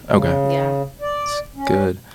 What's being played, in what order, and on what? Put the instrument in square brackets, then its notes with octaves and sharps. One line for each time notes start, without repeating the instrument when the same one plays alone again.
[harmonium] C#3
D5
C#4